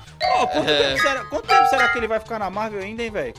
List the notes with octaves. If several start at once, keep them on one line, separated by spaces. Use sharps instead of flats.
D#5 F5 F#5
D#6 G#6 A#6 B6 C#7
A#4 F#5 G5 E6 G#6 F7
D#6 F6 G#6 A#6 C7 F#7